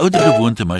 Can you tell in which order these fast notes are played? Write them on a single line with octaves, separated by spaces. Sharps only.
F5 A4 E5 G#4